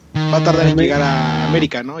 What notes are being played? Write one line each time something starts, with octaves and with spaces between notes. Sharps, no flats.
D#3
D#2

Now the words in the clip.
va a tardar en, llegar a América, ¿no?